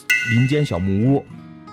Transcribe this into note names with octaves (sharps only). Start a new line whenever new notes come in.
F#6 B6 C7 E7 F7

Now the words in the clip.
林间小木屋，